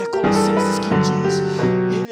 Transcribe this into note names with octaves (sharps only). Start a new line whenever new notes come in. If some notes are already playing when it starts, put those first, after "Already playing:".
Already playing: A#4
G4
G2 E3 G3 G#4
A4
A#4
B4
G2 D3 F#3
G4
B2 F#3